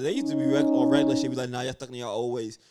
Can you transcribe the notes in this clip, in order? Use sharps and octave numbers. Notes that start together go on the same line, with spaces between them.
C#4 D#4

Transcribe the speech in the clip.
They used to be reg- on regular shit. Be like, nah, y'all stuck in your old ways.